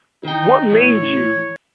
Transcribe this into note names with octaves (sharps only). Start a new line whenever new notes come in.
D#3 D#4 G5
A2 E3 C#5